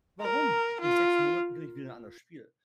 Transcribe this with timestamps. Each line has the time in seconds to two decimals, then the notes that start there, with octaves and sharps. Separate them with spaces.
0.21 A#4
0.81 F4